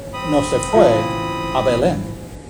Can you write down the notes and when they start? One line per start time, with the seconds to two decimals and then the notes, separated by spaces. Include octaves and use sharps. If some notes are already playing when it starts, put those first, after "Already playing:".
0.14 C4 B5 D#6
0.73 A2 C#3 E3 F4 F5 A5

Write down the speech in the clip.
no se fue a Belén,